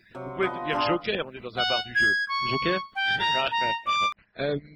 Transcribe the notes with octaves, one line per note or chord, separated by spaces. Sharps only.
C3 F#3
F3 B3 D#5
B3 D4 F4 G#4
F#5
G#6
C#6
G5
A#5
A#5
D6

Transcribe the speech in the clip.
vous pouvez dire joker, on est dans un bar du jeu. Joker Euh,